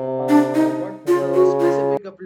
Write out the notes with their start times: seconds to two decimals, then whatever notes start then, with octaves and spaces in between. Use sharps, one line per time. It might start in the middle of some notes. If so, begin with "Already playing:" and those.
Already playing: C3
0.29 D4
0.55 D#4
1.07 C#3 F4
1.34 F#4
1.60 F4